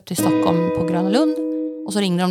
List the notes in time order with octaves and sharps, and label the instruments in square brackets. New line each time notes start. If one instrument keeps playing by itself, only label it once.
[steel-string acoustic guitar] D#4 B4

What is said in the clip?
upp till Stockholm på Gröna Lund och så ringde de